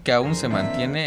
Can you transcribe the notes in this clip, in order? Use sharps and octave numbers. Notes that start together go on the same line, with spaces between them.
F2 D3 E3 G#4 A#4 C5
D#3 A#3 C4 D4 E5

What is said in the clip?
que aún se mantiene